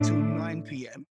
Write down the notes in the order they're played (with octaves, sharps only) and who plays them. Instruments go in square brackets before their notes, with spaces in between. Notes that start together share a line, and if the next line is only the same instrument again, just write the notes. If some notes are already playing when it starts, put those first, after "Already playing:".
Already playing: [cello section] A2 A3 D4